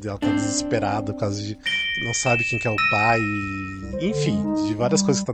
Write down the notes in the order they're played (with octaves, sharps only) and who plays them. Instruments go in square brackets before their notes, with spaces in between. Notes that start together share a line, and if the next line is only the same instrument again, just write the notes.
[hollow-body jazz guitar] C4 D4
[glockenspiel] A#6 D7 G7
E7
E6 A#6 D#7
[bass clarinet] C2
C5
D3
G#3
D#4
G3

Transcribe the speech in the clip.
Ela tá desesperada por causa de que não sabe quem que é o pai, e, enfim, de várias coisas que tá